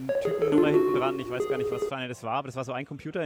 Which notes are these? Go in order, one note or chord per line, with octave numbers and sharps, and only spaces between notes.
C#5
G#4
A4
D4
F4
F#4
G#4
G#4